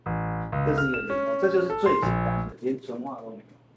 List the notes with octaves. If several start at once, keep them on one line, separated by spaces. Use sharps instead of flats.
A1
C#2
F6
E7
C#4
A4
C6
A#1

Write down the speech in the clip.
这是一个人工，这就是最简单的，连纯化都没有。